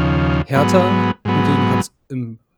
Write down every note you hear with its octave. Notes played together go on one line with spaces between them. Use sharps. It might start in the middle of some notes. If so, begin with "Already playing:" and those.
Already playing: D#2 C#3 F3
G#2 F#3 B3
G#2 F#3 B3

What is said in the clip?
Hertha hingegen hat es im